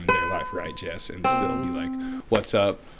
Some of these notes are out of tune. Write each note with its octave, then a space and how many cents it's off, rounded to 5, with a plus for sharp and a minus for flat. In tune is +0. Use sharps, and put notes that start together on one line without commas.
B4 +40
C4 +0